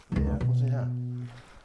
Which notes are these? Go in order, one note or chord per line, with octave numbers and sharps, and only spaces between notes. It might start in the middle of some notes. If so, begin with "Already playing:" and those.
F1 C#2
B2